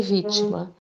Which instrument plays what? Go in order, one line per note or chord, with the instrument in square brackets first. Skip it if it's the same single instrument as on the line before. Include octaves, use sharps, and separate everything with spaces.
[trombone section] G#3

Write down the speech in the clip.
vítima.